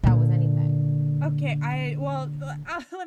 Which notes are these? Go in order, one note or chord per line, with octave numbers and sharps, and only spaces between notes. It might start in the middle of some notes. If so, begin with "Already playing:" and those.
A#2 D3